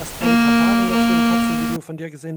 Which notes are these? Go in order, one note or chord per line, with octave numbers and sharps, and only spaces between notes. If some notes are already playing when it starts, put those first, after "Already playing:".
A#3
A#3